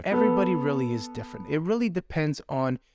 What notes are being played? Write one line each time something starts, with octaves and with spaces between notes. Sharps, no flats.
B3 A4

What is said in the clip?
So everybody really is different. It really depends on